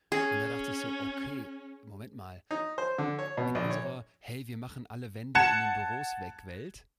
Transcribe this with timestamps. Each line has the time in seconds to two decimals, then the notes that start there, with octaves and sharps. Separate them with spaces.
0.12 C#4 G#4
2.51 D#4
2.78 C5
2.98 D3
3.19 C#5
3.37 B2
3.55 A#1
3.70 C#5
5.35 F#5 A5 F#6 G#6 C#7 E7